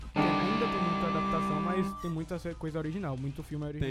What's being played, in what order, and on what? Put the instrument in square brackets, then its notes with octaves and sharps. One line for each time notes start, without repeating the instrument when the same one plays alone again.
[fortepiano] D3 D#3 D4 [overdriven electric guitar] G3 E4 [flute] D6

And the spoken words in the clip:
que ainda tem muita adaptação, mas tem muita coisa original, muito filme original.